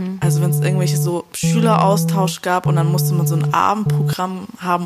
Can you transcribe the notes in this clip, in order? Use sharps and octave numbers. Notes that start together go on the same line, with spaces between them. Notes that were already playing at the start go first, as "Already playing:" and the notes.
D3
E3
D3
D3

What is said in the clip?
Also wenn es irgendwelche so Schüleraustausch gab und dann musste man so ein Abendprogramm haben